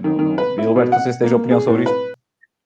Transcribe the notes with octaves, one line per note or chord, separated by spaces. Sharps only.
D#3
D#3
B4
E4
B2
F#5
A#3
G#4
A2
B4